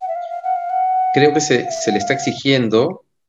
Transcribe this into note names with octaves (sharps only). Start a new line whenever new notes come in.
F#5
E5
F5
F5
F#5
F5
F#5
F5
E5
F#5
F5